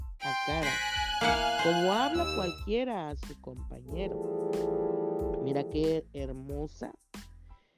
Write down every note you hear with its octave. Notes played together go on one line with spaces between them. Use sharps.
G5 C6
C5 G#5 F#6 A#6 B6 D7
A#3 E4 F5 F#5 F6
C5
D#2 E6
E3 F3 G3 A3 G#4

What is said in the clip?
a cara, como habla cualquiera a su compañero. Mira qué hermosa